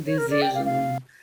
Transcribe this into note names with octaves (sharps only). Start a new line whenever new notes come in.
C#5
A#4
D5
G5
F5
F5